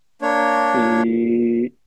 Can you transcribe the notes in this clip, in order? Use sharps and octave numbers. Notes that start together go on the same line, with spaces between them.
A#3 D4 C#5